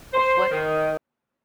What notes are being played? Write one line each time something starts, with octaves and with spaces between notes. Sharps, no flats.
C5
D#3